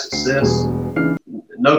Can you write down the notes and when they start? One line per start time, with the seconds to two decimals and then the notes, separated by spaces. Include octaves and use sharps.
0.12 D2 C7
0.40 E1 E2 B2 G3 G#4
0.96 C#3 E3 D4 D#4 F6 C7